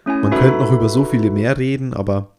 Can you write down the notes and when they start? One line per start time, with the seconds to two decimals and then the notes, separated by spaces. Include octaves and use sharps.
0.06 A3 C#4 E4 G#5
0.31 D#4 F#4 A4 B4 E5 B5